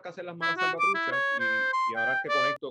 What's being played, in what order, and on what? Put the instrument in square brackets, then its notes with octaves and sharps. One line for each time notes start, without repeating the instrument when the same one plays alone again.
[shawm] E4
F#4
D6
E4
C#5
C5
C6
G5
D5